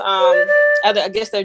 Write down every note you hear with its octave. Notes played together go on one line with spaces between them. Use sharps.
C5
D5
D5